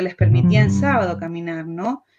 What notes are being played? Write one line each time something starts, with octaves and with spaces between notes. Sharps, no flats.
G#2
B2
F3
C3
G2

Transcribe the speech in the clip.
les permitía en sábado caminar, ¿no?